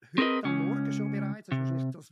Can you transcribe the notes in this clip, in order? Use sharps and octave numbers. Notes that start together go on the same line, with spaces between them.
C4 G#4 A#4 B4 D#5
C#2 C#4
C3